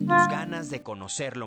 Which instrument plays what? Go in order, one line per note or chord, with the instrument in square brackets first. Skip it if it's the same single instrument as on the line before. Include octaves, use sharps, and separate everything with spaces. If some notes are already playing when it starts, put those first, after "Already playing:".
Already playing: [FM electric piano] D3 G3 A#3 D4
[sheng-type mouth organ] F4